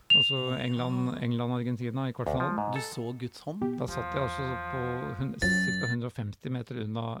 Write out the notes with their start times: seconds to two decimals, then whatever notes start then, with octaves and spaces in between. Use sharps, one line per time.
0.10 F7
2.27 D2
2.40 F3
2.58 G#2
2.76 A4
3.61 B2 G4
3.88 E2 F3
5.42 F#2 F3 F#3 A6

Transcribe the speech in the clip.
Altså England- England-Argentina i kvartfinalen. Du så Guds hånd. Da satt jeg altså på ca. 150 meter unna,